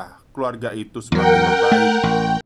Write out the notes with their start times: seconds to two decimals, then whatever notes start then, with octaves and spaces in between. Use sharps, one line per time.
1.12 E2 F#3 A#4 F#5 G5
1.72 A3
2.03 A1 G5